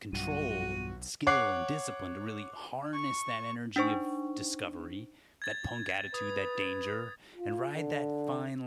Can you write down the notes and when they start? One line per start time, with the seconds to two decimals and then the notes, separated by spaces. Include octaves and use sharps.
0.13 B1 G2 F#3 F4 F#4 D#7
1.27 C#5 F#5 D6 F#6 C7
2.93 C#6
3.76 D4 D#4 C5 C#6
5.42 G#6 A6
6.14 B4 D#6
7.36 F4
7.75 D3